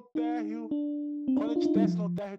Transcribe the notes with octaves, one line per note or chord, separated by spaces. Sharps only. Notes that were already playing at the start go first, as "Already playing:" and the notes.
D#4
D4
C4
D4
D#4
F4
D#4
G3
F3